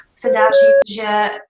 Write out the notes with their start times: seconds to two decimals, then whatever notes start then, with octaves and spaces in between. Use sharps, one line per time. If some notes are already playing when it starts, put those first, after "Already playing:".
0.25 C5
0.38 C5
0.51 C#5